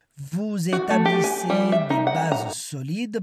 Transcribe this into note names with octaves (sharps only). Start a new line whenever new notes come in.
F#4
A3
G4
G#5
G3
E5
D#4
F#5
A#5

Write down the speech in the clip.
Vous établissez des bases solides